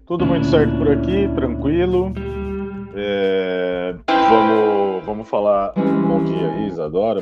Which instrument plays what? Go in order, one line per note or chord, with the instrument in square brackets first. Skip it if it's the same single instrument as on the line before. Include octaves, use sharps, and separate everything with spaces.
[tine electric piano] D2 A#2 [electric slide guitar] C#4 D4 E4
[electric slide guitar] G3
[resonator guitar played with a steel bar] C4 C#4 E4 B4 C5 G5
[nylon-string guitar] E3 G3 G#3 C4 C#4 E4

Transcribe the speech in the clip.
tudo muito certo por aqui, tranquilo. É, vamos, vamos falar. Bom dia, Isadora,